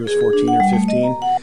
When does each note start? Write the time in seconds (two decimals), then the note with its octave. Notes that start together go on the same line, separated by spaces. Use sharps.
0.07 G#4
0.21 G#4
0.33 D4
0.48 F#5
0.60 G3
0.73 A3
0.88 D#5
1.03 A#5
1.22 F#5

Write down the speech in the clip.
was 14 or 15